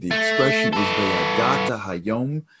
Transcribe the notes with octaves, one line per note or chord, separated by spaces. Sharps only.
A3
B3 A4